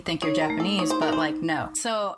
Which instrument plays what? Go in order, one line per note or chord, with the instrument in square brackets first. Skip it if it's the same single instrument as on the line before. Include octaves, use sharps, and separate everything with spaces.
[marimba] D#4 [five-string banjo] C#5
[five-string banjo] A#4
[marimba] A3
[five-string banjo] A4
[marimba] D#4 [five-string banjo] C#5
[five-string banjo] C5
A#4
[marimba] D#4 [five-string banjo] C5